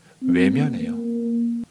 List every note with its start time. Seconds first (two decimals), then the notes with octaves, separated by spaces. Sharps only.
0.22 C4
0.52 A#3
0.81 A#3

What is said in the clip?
외면해요.